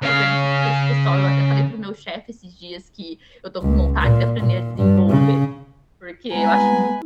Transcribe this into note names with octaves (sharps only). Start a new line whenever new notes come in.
C#3 F5
C#2
A#2
A#2
G2
C#3
C2 G#3 B3 B4 G#5 A#5